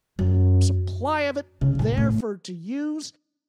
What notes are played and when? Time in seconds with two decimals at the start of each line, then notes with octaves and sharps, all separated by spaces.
0.19 F#2
1.61 C#3
1.79 A2
1.97 A2